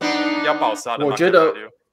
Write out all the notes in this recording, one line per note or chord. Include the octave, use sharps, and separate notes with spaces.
B3 D4 D#4